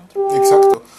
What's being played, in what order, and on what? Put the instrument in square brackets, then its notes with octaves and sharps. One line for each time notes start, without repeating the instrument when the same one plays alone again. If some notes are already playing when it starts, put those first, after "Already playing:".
[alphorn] G4